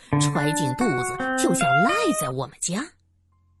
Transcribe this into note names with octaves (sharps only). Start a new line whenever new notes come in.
D3
D4
F#4
C4
F5
D#5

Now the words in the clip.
揣进肚子就想赖在我们家。